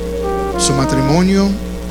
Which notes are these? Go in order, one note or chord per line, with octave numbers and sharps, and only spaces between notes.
G4
F4
D#4